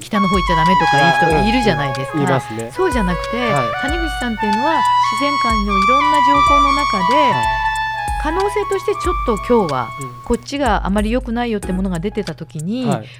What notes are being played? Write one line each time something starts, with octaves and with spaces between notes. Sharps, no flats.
C#6
B5
G#5
G#5
C#5
G#4
B4
C#5
D5
F#5
A5
B5
C#6
D6
B5
D6
C#6
B5
A5
A5
G#5
B5
C#6
D6
C#6
C#6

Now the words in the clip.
北の方行っちゃダメとかいう人うんいるじゃないですか。そうじゃなくて、はい。谷口さんっていうのは自然界のいろんな情報の中で、はい可能性としてちょっと今日はうん。こっちがあまり良くないよってものが出てた時に、はい。